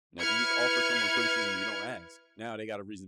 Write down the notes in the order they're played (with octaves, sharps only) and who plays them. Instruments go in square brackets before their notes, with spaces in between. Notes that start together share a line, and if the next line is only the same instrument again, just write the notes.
[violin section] E4 B4 F6 G#6 C#7